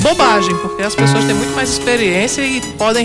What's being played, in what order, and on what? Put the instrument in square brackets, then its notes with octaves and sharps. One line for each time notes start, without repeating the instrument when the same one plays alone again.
[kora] F4 G#4 C#5
[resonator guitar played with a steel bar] C#3